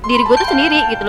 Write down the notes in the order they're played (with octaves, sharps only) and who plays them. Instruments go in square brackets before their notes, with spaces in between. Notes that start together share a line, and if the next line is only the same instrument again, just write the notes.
[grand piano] C6
B5
A5
[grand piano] G5 [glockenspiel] G6 D7 G7
[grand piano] F5
G5
A5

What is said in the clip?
diri gue tuh sendiri gitu